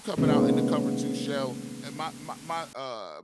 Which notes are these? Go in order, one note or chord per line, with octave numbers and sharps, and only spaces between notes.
C3 D#3 G#3 A#3 B3 C#4